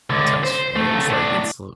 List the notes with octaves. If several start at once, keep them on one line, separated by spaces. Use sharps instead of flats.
C#2 D3
C5
F2 A3
C#2 A3
A2 D4